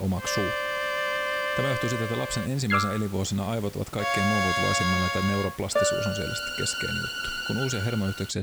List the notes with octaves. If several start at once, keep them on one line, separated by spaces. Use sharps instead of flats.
C5 D5
D6 E6 F6 G#6 C7
C#5 F5
D5 F6 F#6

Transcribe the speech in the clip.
omaksuu. Tämä johtuu siitä, että lapsen ensimmäisen elinvuosina aivot ovat kaikkein muovautuvaisimmalla ja tämä neuroplastisuus on siellä sitten keskeinen juttu. Kun uusia hermoyhteyksiä